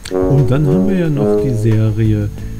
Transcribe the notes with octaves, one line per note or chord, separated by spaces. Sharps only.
F#2
F#2
G#2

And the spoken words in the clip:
Und dann haben wir ja noch die Serie